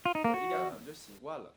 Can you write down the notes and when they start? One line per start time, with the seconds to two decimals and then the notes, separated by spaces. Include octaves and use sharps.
0.05 F4
0.15 D#4
0.24 A#3
0.34 F#4